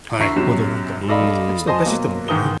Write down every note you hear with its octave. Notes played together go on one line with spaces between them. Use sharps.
D2 E4 A#5 C#6 B6 C7
F#2 B2 F#3 G4 E7
A4 D5 D#5 F5 B5
C5 D#5 G#5 A5 C6
B2 F#3 A#3
G#2 D#3 E3 A#4 D#6 G7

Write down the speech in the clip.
はい。報道なんかは。ちょっとおかしいと思うけどね。